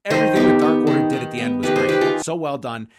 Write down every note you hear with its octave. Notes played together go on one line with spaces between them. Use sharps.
D#3 C5 D#5
B3 D#4 G4
B3
D#3
D#3
B3
D#3 G4 B4
G#4 C5
D#3 G4 B4
F4 G#4